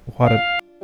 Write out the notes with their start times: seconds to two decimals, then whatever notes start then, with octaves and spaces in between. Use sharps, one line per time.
0.23 F5